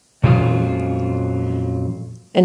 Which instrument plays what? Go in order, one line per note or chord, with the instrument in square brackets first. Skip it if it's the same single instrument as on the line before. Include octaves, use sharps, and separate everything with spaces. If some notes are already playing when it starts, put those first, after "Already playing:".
[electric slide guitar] F2 F#3 F4 [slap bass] A#2 G#3 C#4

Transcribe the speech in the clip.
Um, en